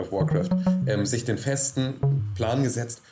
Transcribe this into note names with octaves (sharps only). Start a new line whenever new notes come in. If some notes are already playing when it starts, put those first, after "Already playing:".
D#3
D#3
F#3
F#3
F#3
C3
F#2
C#3
C#3
G#2
F#2